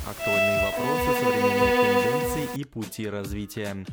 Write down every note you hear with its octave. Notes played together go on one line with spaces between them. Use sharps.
E5
B3